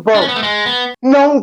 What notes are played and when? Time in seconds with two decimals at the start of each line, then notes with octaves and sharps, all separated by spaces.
0.15 D4
0.22 C#4
0.28 B3
0.36 A3
0.43 G#3
0.66 B3